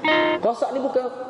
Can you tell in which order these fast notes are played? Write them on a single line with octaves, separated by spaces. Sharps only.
D#4 D#5 F4